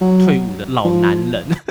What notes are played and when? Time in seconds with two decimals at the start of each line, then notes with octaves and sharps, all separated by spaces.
0.01 F#3
0.85 F3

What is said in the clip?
退伍的老男人，